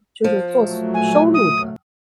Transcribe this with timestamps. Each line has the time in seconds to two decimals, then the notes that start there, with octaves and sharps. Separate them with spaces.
0.24 F3
0.59 A#2 F#3 A3
0.94 G#5
1.34 D#6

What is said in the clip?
就是做收入的